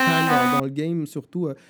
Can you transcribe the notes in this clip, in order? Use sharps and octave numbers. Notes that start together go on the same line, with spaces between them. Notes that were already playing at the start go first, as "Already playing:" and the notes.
Already playing: C4
B3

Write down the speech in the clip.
time dans, dans le game, surtout.